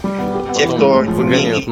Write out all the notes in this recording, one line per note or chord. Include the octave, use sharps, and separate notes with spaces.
G3
B3
G4
B3
E3
G#3
A2
F3
F4
A3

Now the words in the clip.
Да, Те, кто выгоняют не...